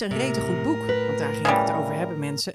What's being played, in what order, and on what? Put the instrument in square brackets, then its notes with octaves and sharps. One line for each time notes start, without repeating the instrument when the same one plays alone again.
[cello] A2 A#4 [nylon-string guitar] C3
[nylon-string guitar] B4
[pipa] C#3 E3 G3